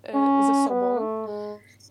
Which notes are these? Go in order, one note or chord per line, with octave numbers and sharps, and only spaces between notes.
C#4
B3
A3
G#3